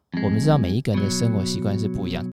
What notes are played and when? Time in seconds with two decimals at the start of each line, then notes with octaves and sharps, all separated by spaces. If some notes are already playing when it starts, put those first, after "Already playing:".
0.14 F2 G#3
0.94 B2 F#3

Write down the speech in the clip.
我们知道每一个人的生活习惯是不一样。